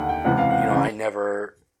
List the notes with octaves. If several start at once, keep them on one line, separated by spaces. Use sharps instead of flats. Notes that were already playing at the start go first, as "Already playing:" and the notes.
Already playing: D#2 D3 F#5
G5
C#2 C3 E3 F#5
F5
F#5
C#3 E3